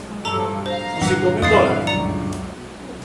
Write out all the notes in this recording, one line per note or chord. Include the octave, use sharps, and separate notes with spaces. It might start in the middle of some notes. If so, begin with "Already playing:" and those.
G2 A4 A#5
C5 F5 A#5
G2 A#2 D3 E3 F#5
F2 E3 F5 D#6 A6 C7
C#2 F#2 D5 A#5 C#7